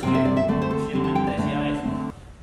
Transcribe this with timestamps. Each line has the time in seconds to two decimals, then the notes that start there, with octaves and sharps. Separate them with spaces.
0.03 C3 G3 C4 G5
0.14 E5
0.25 D5
0.37 E5
0.48 D3 A3 C4 D5
0.62 C5
0.70 A4
0.93 D3 G3 C4
1.04 A5
1.15 G5
1.27 D5
1.37 D3 A3 D4
1.83 D3 A3 C4